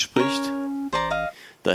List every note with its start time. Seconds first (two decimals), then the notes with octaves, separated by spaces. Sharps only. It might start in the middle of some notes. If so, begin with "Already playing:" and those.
0.16 C#4 A#4 C#5
0.93 A1 C5 D5 A#5
1.10 D#5 F5